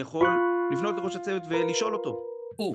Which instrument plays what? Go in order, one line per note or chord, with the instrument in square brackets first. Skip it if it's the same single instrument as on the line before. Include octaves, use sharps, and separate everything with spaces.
[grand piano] F4 [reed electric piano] B5 C#6 F#6
[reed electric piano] A#4 B4